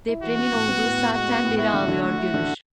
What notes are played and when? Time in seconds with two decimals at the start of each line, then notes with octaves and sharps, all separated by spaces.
0.08 E4
0.23 E3 F#4
0.38 B3
0.53 A2
0.68 B3
0.83 A2
0.98 A2
1.13 G#3 F#4
1.28 B3
1.43 A2
1.58 E4 F#4
1.74 D3
1.88 D3
2.03 A3 F#4
2.18 E4
2.34 D3